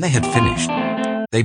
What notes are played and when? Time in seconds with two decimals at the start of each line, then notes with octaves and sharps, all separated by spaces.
0.14 E2
0.23 G4
0.34 E2 F4
0.56 E2
0.69 D4
0.77 A3 C4
0.97 A3 C4